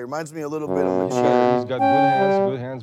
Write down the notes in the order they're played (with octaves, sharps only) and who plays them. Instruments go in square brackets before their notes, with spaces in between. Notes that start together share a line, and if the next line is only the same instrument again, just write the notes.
[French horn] F#2
B2
[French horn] C#4 [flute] G5
[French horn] G3